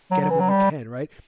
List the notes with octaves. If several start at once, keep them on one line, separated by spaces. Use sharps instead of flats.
F#3
F#3
E3
F#3
G3